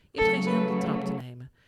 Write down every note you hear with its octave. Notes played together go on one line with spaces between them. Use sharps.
C#3 F#3 A3 A4
B4